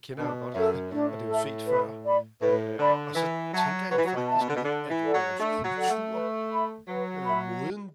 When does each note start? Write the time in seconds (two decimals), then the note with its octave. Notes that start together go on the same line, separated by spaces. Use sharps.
0.18 B2 D4
0.55 F#2 A4 E5
0.92 A2 D4
1.29 A4 E5
1.66 B4
2.04 D5 B5
2.41 A2 B4
2.78 D3 D5 B5
3.15 E3 B4
3.53 F#3 E5 A5
3.89 F#3 B4
3.97 E3
4.05 F#3
4.15 B2
4.27 E5 A5
4.40 B2
4.48 D3
4.55 B2
4.64 D3 D4
4.90 E3
5.02 A4 D5 F#5
5.14 F#3
5.39 A3 D4
5.64 F#3
5.77 A4 D5 F#5
5.89 A3
6.14 B4
6.51 E5 B5
6.88 F#3 B4
7.25 E5 B5